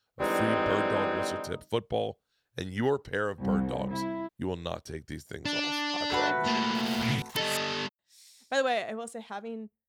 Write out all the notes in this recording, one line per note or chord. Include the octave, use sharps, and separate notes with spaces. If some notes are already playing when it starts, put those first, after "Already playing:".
D3 E3 G3 G#3 C4 D#4
C2
E4
D4
A3 F#4 B4
A2 A#3
G3 A4 D#5